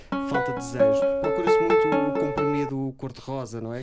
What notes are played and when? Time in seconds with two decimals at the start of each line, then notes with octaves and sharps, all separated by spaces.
0.12 C#4
0.34 B4 F#5
0.57 C#4
0.79 C#4 C#5
1.02 C#4
1.24 A4
1.47 A4
1.70 A4
1.92 C#4
2.15 A4
2.37 A4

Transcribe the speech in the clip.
falta de desejo, procura-se muito o comprimido cor-de-rosa, não é?